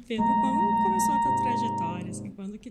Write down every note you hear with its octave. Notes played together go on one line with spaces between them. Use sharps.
B1 G#3 A3 A#5
G#2 C3